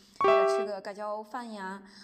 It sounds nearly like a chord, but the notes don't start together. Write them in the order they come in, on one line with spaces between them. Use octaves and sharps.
C#6 G4 E5